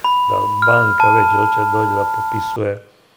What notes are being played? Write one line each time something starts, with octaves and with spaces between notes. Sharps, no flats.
B5
F6
A5